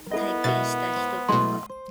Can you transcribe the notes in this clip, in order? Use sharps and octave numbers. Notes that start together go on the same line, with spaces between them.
B3 E4 A4 D#5 E5
B2 A#4 E5 F#5 A6
B2 F#3 G#3 A3 E4 C6